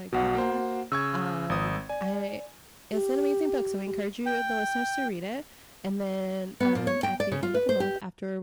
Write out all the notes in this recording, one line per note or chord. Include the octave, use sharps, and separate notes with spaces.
B1 B2 F#4 F#5
A#3 C5
C#3 C#6 E6 G#6
G#1 D#6
D5 G#5
G4
G5
B3
A#2
C#5
G5
D5
C#3
F4
B4
C5
G4